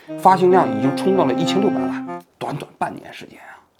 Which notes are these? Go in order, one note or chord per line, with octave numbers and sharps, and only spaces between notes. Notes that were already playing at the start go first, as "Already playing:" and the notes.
D#3 D#4
F3
C#3 C#4
F#2 C3 C4
F3
F#2
F3
F#2
F3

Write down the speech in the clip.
发行量已经冲到了一千六百万，短短半年时间啊，